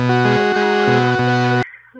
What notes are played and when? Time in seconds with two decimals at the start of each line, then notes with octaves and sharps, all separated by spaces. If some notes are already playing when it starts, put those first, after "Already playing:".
Already playing: B2
0.09 F#4
0.25 G#3
0.56 G#3
0.87 B2
1.19 B2